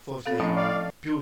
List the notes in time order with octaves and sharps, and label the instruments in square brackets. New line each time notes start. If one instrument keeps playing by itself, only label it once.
[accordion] A2 [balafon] C4 A4 F5
[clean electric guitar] A2 [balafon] F3 C#4 D#5 [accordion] G#3
[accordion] D5 F5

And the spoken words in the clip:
forse dei più